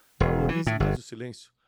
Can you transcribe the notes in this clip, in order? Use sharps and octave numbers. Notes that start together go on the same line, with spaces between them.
E1
E3
A2
G1